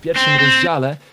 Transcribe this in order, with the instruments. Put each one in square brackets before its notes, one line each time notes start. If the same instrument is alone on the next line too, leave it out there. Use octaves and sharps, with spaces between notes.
[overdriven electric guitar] C4
C4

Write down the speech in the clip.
pierwszym rozdziale,